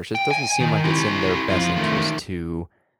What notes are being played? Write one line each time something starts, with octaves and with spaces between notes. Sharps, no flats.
G5
G#5
D#3
E4 G4
F2 F4
D#3 A3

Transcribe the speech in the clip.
It just doesn't seem like it's in their best interest to